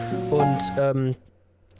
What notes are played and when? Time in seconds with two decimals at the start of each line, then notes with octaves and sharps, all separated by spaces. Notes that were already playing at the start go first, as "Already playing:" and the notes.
Already playing: A#2 F5
0.11 F#3
0.40 F#2 F5 G#5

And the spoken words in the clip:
Und ähm,